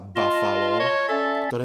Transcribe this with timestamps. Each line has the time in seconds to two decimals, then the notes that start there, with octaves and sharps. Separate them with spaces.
0.16 F4 D#5 A5 C6
0.80 C#5
1.09 C#4 A4 D5 E5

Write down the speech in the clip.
Buffalo ktoré